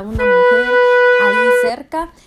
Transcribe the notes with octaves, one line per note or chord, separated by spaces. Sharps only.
B4